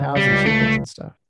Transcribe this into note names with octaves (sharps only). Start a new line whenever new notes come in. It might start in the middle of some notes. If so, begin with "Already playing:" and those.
Already playing: C#3
G3
C#2
A3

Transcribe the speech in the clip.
cows and chickens and stuff.